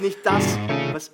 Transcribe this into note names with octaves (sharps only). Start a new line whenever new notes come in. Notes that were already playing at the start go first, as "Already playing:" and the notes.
G2 B2 D3 E3 G3 D4 F4 G#4
G#2
C3 D#3 A3 C#4 D4 F4 G#4 C#5